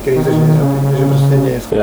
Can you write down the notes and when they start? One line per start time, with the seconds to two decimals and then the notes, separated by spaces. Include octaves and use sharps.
0.16 D#3
0.61 C#3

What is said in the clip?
kríze, že, nenapí, že proste nie je schopný.